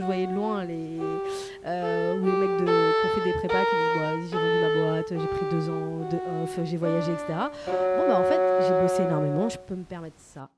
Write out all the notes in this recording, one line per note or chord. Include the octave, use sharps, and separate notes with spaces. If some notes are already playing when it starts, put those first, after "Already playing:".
Already playing: F#4
G4
A4
G4
A4
A#4
A4
G4
F#4
D4
F#3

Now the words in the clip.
je voyais de loin, euh, ou les mecs de, qui ont fait des prépas qui disent, bon, j'ai vendu ma boîte, j'ai pris deux ans de off, j'ai voyagé, etc. Bon, bah, en fait, j'ai bossé énormément, je peux me permettre ça.